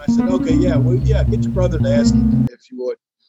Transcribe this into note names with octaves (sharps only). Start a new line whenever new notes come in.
A#3
B3
C4
C#4
B1 C4 D4
B3 C#4
B2
C2
A#2
B1
A#2
A#3
C2 A3 B3
C3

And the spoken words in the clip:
I said, okay, yeah, well, yeah, get your brother to ask him if you would.